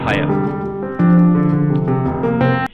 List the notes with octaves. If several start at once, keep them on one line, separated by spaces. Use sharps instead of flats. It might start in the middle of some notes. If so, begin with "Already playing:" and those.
Already playing: F1
D3
G3
G3
G3
C4
F3 D4
D4
D3
D3
C3
C3
F1
A#3
C3 C4